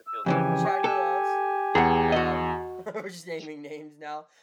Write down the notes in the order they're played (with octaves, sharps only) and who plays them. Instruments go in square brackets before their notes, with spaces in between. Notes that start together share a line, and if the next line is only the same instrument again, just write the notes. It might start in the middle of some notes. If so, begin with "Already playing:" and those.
[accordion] E6
[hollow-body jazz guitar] F2 C#3 E3 [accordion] G4 G#5
[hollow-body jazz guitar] A4
[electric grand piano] E2 [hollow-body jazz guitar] G#4 F#5
[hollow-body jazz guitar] F#4 D#5